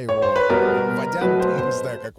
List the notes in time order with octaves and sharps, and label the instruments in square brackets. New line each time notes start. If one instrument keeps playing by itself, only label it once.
[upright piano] C#5
C5
B4
B2 G3 B3 A#4
B2 F#3 A3 B4
C5
C5